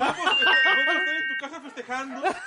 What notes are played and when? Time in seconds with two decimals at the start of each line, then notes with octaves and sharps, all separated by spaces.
0.31 F7
0.42 G6
0.53 A#6
0.64 C#7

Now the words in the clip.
Podemos estar- en tu casa festejando